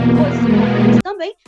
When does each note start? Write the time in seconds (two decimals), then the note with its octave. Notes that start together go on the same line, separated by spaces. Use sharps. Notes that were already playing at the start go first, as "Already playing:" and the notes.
Already playing: E2 B2 A#3
0.17 A#3
0.45 G#3 B3